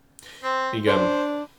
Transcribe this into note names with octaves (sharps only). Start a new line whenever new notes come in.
C4
D4 C5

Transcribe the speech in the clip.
igen.